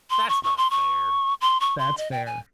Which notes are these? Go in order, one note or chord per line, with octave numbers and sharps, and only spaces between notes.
C6
C#6
C#6
C6
C#6
C6
C#6
C6
D#5
G5
G#5